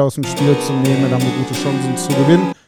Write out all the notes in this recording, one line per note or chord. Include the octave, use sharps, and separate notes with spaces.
C3 F3 F4
B3 D4 D#4 F#4 G#4 A#4
G#2 B2 F#3 B3 C#4 F#4
G#3 D4 F#4 G#4 A4
F3 G3 C4 D4 F#4
F3 G#3 C#4 D4 B4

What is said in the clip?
aus dem Spiel zu nehmen, da haben wir gute Chancen zu gewinnen.